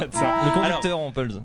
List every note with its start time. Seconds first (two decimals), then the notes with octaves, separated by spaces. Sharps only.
0.15 E4 A#5
0.24 G5
0.33 A#5